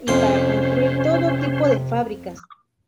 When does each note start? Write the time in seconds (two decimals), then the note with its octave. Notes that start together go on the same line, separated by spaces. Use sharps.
0.08 F2 C3 C#4 C5 C6